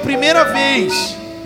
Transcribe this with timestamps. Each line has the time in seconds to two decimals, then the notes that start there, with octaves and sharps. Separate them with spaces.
0.13 B4 G5
0.36 C#5 D#5 E6 F#6 A6 D7
0.54 F#5 A#5 B6
0.76 F#4
0.89 A#5 F#6 D#7 E7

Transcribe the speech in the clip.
primeira vez,